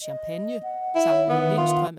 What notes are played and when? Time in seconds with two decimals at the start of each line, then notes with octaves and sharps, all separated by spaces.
0.02 D#5
0.63 F#5
0.95 E4
1.10 C#5
1.29 D#3 B3
1.58 F4